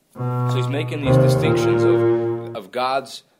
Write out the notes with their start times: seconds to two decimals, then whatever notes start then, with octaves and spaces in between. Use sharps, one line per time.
0.16 B2
1.03 D#2 C3
1.41 A#2